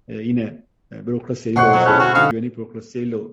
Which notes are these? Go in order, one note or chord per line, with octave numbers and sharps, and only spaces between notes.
F2 B2 C#5 F#5 C6 C#6 F#6
F2 F#3 C4
C#4 E4 G#4 A5 B5 F#6
A2 C4 F#4
D3 D#4 F5 C#6 D#6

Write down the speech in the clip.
E, yine e, bürokrasi eliyle olsa da, güvenlik bürokrasi eliyle,